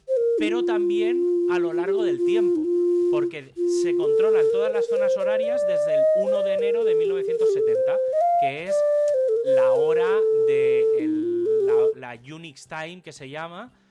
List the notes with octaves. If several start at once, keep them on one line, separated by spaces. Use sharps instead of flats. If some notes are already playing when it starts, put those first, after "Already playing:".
C5
A#4
D#4
F4
F4
G4
F4
F4
D#4
F4
F4
A4
A#4
C5
A#4
A#4
C5
D5
C5
D5
D#5
C5
D5
A#4
A4
G4
A#4
A4
G4
A4
C5
D#5
F5
D5
C5
A4
A#4
C5
A#4
A4
D#4
F4
A4
G4
A4